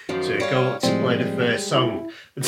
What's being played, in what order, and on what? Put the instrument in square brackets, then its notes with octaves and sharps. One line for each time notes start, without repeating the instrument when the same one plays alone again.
[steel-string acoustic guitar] F#2 D#3 F3
G3 C#5 F5
[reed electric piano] A2 F3 C4 [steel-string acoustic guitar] G3 G#3
[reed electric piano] E4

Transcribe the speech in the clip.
So go to play the first song.